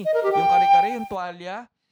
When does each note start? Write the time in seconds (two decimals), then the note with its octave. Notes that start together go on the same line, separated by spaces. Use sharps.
0.05 D#5
0.14 A#4
0.23 G4
0.32 G5